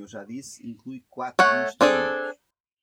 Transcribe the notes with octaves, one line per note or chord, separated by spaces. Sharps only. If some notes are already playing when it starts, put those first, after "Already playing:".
A3 C#5 F#5
C4 D4 G#4 A4